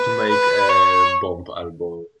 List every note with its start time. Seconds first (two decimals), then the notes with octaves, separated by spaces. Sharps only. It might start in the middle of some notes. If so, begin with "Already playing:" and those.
Already playing: B4
0.29 B4
0.69 C#5